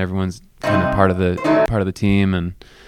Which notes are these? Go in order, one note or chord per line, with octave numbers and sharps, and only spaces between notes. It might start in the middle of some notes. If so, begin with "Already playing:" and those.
C3 G3 C4 D#4 D#5
C5
A2 F#3 A3 D#4 D5